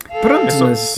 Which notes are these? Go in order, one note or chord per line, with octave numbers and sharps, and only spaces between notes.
A4 F5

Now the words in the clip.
Pronto, é só, mas.